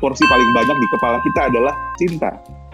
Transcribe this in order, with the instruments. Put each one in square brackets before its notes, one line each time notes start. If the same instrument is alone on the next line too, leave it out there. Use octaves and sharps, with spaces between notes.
[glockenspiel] C6 G6 E7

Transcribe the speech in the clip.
porsi paling banyak di kepala kita adalah cinta